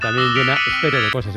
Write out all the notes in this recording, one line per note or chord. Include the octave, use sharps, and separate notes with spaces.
D#6 F#6 A6 E7
D6 E6 A#6 G7
F6 B6 C#7 D7 F7
D6 B6 C#7 D#7 F#7
F6 G#6 A6 B6 C#7 F7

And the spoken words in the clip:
también llena, espero, de cosas